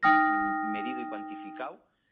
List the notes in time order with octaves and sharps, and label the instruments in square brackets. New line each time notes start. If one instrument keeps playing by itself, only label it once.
[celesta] D#4 G5 D#6 F6 A#6